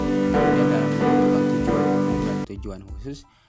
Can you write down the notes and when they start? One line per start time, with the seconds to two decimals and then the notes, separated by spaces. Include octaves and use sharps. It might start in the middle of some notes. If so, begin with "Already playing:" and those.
Already playing: D3 G3 B3 D4
0.34 D3 G3 B3 D4
1.01 D3 G3 B3 D4
1.67 D3 G3 B3 D4